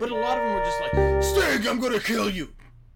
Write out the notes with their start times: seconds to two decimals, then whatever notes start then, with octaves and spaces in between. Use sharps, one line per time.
0.12 A#4 D5
0.93 C#2 G4